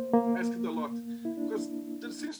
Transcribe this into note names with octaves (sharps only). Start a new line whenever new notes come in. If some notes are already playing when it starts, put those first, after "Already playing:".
Already playing: A#3 C5
A#3
E4
D4